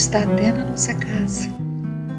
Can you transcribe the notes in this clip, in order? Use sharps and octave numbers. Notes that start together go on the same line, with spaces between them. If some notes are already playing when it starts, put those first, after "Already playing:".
Already playing: B1 B2
F#3